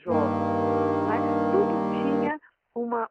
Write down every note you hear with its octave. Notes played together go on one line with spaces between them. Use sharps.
G2 D#3 A#3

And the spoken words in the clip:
jovens. Não é? Tudo tinha uma,